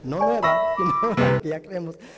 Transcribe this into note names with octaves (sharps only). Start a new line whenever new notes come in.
D5 G#5 C#6
E5 A#5 B5 C#6 E6 A#6
D6
C2 C3 B4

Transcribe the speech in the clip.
No nueva, sino la que ya creemos.